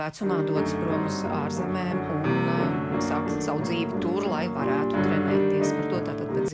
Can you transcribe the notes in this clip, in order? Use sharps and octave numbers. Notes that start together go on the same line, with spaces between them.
D#3 G3 D4
F#2 D3 A3 D#4
G2 F#3 C4 D#4
G2 F#3 A#3
F#2 D3 F#3
F#2 D3 F#3
C3 G3 A#3
F#2 D3 F#3 A3
F#2 F#3 A#3 D4
D#3 F#3 A3 D4
A2 F#3 A#3
G2 F#3 A3 D4
F#2 F#3 A#3
A#2 G3 D4
G2 D3 F#3
D#3 G3 D4
D3 A3 D#4
A2 A3 D4
C3 D#3 G3 A#3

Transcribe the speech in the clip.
vecumā dodas prom uz ārzemēm un uh, sāk savu dzīvi tur, lai varētu trenēties. Par to tātad pēc